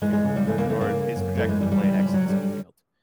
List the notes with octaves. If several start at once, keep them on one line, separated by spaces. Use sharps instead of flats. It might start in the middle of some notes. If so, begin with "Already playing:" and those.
E3 G#3
G#3
C#3
G3
E3 A3
A#3
E3 A3
A#3
C#3
F#2
E3 A3
G#3
E3 G3
G3
C#3 G3
G3
F3
F#3
D3 G3